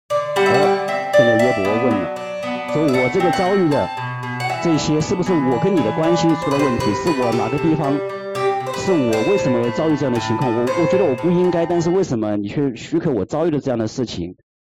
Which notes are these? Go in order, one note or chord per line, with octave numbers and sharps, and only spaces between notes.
D3 D5
G3 F#5
E5
F#5
D3 G5
C4 E5
C4 D5
D4 E5
B3
F#3
D4
B3
D4
E5
A3 F#5
C4
F#5
C4
C4 A5
B2
B2
F#5
E3 E5
D4
B3
E3
D4
E3
E3 D5
D4
C5
B4
C3 C5
C3 B4
A3 B4
G4
C3 A4
C3
G3
G3
C3 G4
C3
C5
B4
D4
A2 C5
A2
A3
A2
A2
A2
A2 C5
A2
A2
C4
C4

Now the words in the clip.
哦，现在约伯问了，说我这个遭遇的这些，是不是我跟你的关系出了问题？是我哪个地方？是我为什么要遭遇这样的情况？我我觉得我不应该，但是为什么你却许可我遭遇了这样的事情？